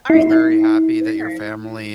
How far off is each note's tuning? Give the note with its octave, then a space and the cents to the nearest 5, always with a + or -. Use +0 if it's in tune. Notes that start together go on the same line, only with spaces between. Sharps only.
E4 -40